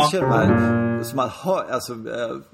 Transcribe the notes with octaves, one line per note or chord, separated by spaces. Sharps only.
C3
A2
D#3
G2
A#2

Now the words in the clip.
finns ju de här som man hör, alltså, eh,